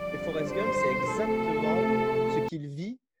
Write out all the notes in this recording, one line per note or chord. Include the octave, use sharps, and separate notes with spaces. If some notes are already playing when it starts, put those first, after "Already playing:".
Already playing: F2 D3 G3 D5
C5
F2 C3 A3 C4 A4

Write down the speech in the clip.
Et Forrest Gump, c'est exactement ce qu'il vit